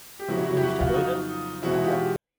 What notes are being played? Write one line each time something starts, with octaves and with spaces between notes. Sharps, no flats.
G4
F2 C#3 F#3 B3 E4 F#4
E4 F#4
G4
E4 F#4
F4
F#4
D#4 F4
E2 B2 G#3 C4 D#4 E4 F#4
F4 G4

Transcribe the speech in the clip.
Klar kennen mich da Leute, aber